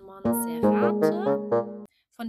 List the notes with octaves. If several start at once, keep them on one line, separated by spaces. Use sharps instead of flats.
A#2 A#3 A#4
G#2 G#3 G#4
A#2
D#3
C#3
A#2